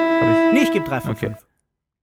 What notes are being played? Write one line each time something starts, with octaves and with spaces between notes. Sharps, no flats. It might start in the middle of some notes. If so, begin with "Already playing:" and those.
Already playing: E4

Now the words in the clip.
Habe ich. Nee, ich gebe 3 von Okay. 5.